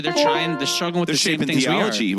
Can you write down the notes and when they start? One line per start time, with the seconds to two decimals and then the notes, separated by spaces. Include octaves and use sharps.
0.07 F4
0.16 D4
0.25 A#4
0.35 F4